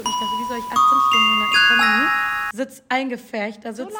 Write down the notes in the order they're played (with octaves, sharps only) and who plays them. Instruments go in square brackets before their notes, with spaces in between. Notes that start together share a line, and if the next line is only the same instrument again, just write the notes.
[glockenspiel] B5
C#6 D#6
C7 F7
F#6 G#6 D#7 F7
G#5 E6 A#6